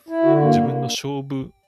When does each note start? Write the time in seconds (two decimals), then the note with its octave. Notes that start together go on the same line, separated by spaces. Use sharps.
0.09 E4
0.24 D3 F#4
0.41 A#3